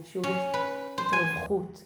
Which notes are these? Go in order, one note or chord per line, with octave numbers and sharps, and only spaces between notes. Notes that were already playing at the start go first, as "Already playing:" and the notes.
C#4
B4
C5
G#5